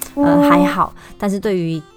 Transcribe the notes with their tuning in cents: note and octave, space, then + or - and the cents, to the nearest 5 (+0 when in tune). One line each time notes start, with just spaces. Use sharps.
D4 -30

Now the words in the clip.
呃还好，但是对于